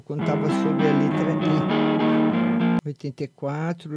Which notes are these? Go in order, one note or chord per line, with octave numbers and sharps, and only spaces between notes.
G#2 E3 G#3
G3 C4 E4
G3 C4 E4
G2 D#3 F#3
G2 D#3 F#3
D#3 G3 A#3 D#4 G#4
D#3 G3 A#3 D#4 G#4
G#2 F3 A#3
F3 A#3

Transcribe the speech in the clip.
quando estava sobre a letra E. 84,